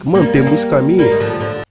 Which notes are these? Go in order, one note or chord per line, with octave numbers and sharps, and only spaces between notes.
G3 A#3
G3 A#3
G3 A#3
D#3
D3 F3
D3